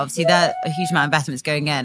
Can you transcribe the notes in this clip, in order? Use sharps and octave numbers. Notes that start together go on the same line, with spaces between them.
B4
E5
D#5
F5
F#5